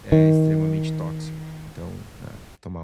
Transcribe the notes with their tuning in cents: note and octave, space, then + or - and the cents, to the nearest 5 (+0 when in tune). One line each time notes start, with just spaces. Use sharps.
D#3 +20